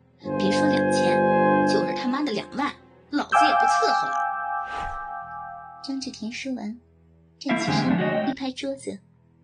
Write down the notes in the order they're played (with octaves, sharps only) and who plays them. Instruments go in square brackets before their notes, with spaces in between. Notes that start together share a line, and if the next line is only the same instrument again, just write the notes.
[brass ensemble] G1 G2 F4 C5 G#5
[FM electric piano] F5 G5 G#5 D6 E6 G6
[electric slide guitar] A3 E4 E5 F5
E2 D3 G#3 C4 G4 G#5
F3 A3 D4
F#4 C#5 D#5
G5